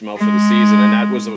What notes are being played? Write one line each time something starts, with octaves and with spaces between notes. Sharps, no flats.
G#3